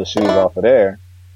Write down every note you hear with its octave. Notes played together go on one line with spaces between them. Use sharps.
D#3 E3 D4 E4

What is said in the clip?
his shoes off of there.